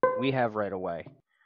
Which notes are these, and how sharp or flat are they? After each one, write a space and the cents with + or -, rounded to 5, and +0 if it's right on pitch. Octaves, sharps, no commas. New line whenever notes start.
C5 -40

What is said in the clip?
We have right away.